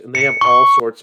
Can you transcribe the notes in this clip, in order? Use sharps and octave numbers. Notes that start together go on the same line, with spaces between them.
C#7
C#6